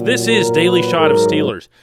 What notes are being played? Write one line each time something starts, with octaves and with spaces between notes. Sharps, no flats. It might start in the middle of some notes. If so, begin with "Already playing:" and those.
Already playing: A#2 F#3
A#4
B4
G#2 A#4
F#3